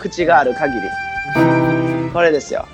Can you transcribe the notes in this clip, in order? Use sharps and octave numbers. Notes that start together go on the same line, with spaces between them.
D#5
G5
C3 E3 D#4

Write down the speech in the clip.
口がある限り。これですよ。